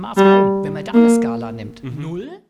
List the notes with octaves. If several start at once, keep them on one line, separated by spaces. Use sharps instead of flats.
G3
A#3